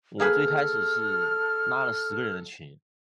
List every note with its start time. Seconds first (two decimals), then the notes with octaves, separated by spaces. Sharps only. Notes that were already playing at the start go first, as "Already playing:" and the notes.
0.20 A#3 G#4 A4 B4 F6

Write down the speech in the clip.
我最开始是拉了十个人的群，